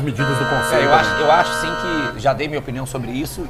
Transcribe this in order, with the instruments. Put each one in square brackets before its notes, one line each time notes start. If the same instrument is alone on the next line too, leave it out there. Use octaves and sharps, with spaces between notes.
[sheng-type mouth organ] A#3 C5 D#5 E6 F#6 G6